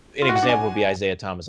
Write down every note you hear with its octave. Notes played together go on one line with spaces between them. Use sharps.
F4
F#4
F#5
D4
G#5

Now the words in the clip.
an example would be Isaiah Thomas.